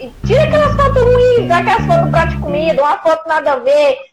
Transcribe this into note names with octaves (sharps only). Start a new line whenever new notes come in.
C2
F#2
A1
B2
D2
C#2
F3